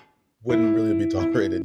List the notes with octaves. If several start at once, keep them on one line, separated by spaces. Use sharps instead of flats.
E4
E4